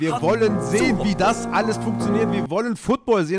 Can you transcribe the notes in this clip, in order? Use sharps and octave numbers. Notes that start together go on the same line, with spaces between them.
A#2
A#1
F#3
A#3
A#2
A#1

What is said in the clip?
Wir wollen sehen, wie das alles funktioniert. Wir wollen Football sehen.